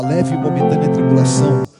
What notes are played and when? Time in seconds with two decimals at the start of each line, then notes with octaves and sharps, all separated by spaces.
0.03 C3 F5
0.22 C3
0.32 F#5
0.42 F3
0.60 A3 G5
0.79 C3
0.98 C3
1.17 B2
1.36 G3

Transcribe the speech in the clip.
leve e momentânea tribulação